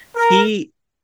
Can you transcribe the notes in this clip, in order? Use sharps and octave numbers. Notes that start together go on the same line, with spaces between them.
A#4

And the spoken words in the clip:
he